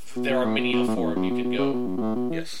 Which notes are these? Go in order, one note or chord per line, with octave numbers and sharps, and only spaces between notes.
B2
B2
A2
B2
B2
A2
F#2
E2
F#2
B2
B2
C#3
B2
F#2
B2
A2
B2
E3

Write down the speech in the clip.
there are many a forum you can go Yes.